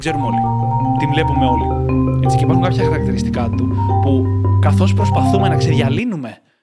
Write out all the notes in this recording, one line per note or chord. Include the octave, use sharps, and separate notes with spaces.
A#2 G5
A#3 A#5
G5
A#2 A#5
C3 G5
A#5
C4 G5
C3 A#5
G5
D#2
A#5
C4 G5
A#5
D#2
G4 G5
C3
C4
C3
A#2 G4 G5
C4
G4 G5
A#2
D#2 A#4 A#5
G3
A#3
G2
C4
G2
A#5
G2 G4 G5
C4
G2
G2
G3
G2
C3 A#5
C4 G5
F5
C3 G4 G5
A#2
A#3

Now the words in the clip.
ξέρουμε όλοι. Την βλέπουμε όλοι. Έτσι, και υπάρχουν κάποια χαρακτηριστικά του που καθώς προσπαθούμε να ξεδιαλύνουμε